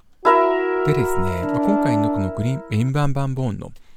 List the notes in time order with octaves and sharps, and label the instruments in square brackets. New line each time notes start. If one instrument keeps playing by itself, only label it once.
[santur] E4 A#4 E5 [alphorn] F#4
[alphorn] D4